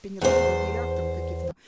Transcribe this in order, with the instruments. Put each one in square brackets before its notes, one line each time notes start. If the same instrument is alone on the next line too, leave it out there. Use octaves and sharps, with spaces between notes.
[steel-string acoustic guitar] E2 C5